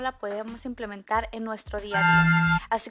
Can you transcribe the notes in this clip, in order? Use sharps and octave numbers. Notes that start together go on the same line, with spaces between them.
E3 A5 F6 C7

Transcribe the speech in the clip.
la podemos implementar en nuestro día a día, así